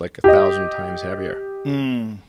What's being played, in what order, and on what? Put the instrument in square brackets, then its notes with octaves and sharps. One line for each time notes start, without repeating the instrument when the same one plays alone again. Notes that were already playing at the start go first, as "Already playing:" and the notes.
[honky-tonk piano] G4 D#5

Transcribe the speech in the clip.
like a thousand times heavier. Mm.